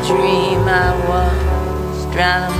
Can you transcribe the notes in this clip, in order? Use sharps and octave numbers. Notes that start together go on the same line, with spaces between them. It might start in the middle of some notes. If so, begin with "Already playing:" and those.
F#4 G4 C5 G#5 A#5 B5